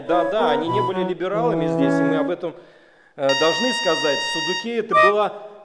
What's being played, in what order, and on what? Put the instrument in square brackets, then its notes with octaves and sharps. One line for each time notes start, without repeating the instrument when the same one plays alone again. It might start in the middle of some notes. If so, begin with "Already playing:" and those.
[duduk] E4 [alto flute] C#5
[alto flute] B3 [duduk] A#4
[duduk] B2 [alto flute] B5
[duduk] F#3 [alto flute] F#4
[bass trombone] E3
[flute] C#4
[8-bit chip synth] A#5
[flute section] D#5 D6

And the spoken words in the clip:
Да-да, они не были либералами здесь, и мы об этом э, должны сказать. Судуке это была